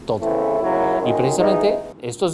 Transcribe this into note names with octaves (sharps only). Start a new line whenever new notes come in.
E2 C#3 E3 A3 C4 E4
D#2 C#3 F#3 A#3
F#2 D#3 G#3
G#2 E3 G#3 B3 D#4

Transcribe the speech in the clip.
todo. Y precisamente estos